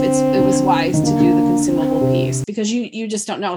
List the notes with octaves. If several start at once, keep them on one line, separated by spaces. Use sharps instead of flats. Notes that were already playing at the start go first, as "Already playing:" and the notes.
Already playing: D3 C4
D3
D#3
D3 A#3
D3
C4
C3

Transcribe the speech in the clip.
It's it was wise to do the consumable piece because you you just don't know.